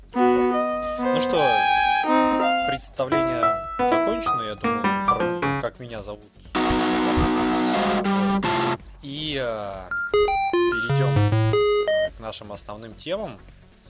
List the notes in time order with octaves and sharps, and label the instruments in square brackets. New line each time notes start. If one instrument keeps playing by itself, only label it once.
[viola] B3 F#4
D#5
B3 C5
G5 G#5
C4 D#4
F5
[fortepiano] E4
E5
B3
E4
D#6
A#3
G3
D6
F3
C#3
[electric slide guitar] B3 D#4 F#4
G3 G#3 F#4 C5 D#5 F5
G3
A2 C3 F4 A5
[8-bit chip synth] F6
G#4
G5
F4
F6
C#3
G#2
A2
G#4
D#5